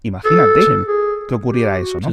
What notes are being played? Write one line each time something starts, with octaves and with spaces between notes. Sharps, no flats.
A4
G#4
G4
F#4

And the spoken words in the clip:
Imagínate Sí. que ocurriera eso, ¿no?